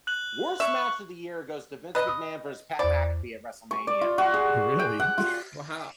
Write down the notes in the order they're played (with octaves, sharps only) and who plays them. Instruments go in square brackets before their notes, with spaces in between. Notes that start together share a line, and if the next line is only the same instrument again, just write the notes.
[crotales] F#6 F#7
[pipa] E5 [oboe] C#6
[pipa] B4 D#5
[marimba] D#6 E6
[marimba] E2 C5 B5 [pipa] D5
[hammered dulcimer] C#6
D5
F4
F#4
G#4
G5
F#5
F4